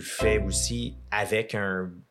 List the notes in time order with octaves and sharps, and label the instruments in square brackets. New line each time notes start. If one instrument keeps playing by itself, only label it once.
[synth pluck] B1 F#2 C5 E5 D#7